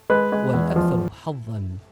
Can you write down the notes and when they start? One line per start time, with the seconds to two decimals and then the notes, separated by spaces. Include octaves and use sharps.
0.10 G#3 B4
0.32 G#3
0.54 E2
0.76 F3